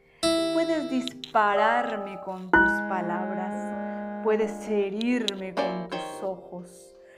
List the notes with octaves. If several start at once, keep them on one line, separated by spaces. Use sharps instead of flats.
E4
D5 D#5 G5 G#5 D#6 E6
G#3 E4 F#6
A#3 C#4 E4 C5 D5
D#3 C5 C#5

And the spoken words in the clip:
Puedes dispararme con tus palabras, puedes herirme con tus ojos,